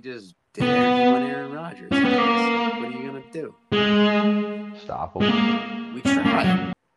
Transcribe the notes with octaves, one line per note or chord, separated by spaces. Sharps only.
B3
C#4
B3
A#3
G#3
G#3
A#3
C#4
A#3
F#3